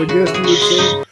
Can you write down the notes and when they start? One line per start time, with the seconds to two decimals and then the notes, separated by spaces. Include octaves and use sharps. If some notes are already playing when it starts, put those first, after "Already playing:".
Already playing: G#4
0.09 C#3 F#4
0.26 E3 F#4
0.34 G#4
0.44 C#3 F#4
0.61 G#3
0.78 C#3 D#4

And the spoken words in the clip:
i guess you would say.